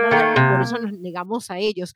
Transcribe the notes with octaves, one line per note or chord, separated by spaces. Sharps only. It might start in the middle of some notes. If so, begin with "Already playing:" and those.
Already playing: A#3
D#3 A3
C3